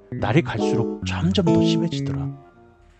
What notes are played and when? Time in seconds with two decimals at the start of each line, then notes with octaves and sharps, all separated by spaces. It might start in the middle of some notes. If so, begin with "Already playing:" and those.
0.12 B2
0.58 G#3 D#4 F#4 A4
1.02 F#2
1.47 E3 A3 E4 A4
1.92 C#3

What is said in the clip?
날이 갈수록 점점 더 심해지더라.